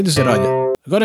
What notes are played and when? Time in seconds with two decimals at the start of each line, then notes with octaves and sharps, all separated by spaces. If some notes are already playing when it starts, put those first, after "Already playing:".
0.16 C3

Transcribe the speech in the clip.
e dizer: olha, agora